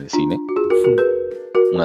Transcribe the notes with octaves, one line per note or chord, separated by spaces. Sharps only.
D4 F4
F#4
F4 G#4
F#4 A#4
F#4 A#4
G#4 B4
F#4 A#4